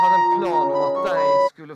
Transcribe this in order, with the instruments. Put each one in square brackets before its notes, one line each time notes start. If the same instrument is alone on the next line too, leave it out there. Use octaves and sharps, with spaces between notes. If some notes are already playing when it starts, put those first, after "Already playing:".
Already playing: [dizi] A#5
[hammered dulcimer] F3
D#3
[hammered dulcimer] C#3 [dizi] A#5
[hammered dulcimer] D#3 [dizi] B5
[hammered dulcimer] F#3 [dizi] C#6
[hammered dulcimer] F#3 [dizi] B5